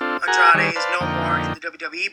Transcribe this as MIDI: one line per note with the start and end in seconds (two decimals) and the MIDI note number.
0.01 0.17 60
0.01 0.17 62
0.01 0.17 65
0.01 0.17 69
0.28 0.50 66
0.28 0.50 68
0.28 0.50 70
0.28 0.50 78
0.28 0.50 80
0.28 0.50 82
0.54 0.70 51
0.54 0.70 55
0.54 0.70 68
0.54 0.70 73
0.76 0.95 71
0.76 0.95 72
0.76 0.95 74
0.76 0.95 77
0.76 0.95 81
1.00 1.53 41
1.00 1.53 50
1.00 1.53 58
1.00 1.53 63
1.00 1.53 79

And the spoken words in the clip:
Andrade is no more in the WWE.